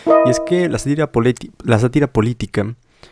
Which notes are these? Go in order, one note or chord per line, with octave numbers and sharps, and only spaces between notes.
E4 A#4 D#5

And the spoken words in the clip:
Y es que la sátira, la sátira política